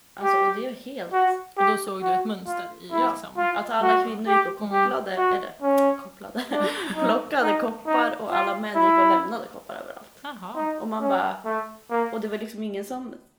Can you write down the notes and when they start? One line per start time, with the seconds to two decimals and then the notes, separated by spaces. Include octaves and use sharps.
0.23 G4
1.13 F#4
1.57 G4
2.02 F#4
2.47 F4
2.92 E4
3.37 F4
3.82 F#4
4.27 G4
4.72 G4
5.17 F#4
5.62 C#4
6.52 D4
6.96 D#4
7.42 D#4
7.87 D#4
8.31 F4
8.75 E4
10.55 D#4
11.00 C#4
11.45 A3
11.90 A#3